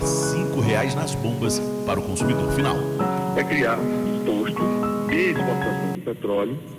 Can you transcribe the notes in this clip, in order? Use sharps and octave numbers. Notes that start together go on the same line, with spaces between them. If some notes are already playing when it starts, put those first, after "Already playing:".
Already playing: C#3 E3 G#3 C#6
F#6
C#3 F#3
B2 G#3
C#3 E3 G#3 F#6
F#6
G#6
C#3 F#3 E6
B2 G#3
B2 G#3 C#6
E6
B6
C#3 F#3 G#6
G#6